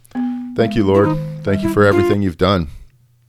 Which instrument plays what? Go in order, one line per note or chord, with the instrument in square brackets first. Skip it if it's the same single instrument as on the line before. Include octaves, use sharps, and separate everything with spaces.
[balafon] B3
G#3
[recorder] E4
[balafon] D#3 [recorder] D#4
[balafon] G3
[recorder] E4
[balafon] D4 [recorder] F4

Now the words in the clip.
Thank you, Lord. Thank you for everything you've done.